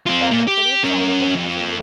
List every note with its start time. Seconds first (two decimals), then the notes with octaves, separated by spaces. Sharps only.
0.07 C4 F4
0.31 A#2 A#3
0.48 G4
0.84 C#4 A#4
1.36 F2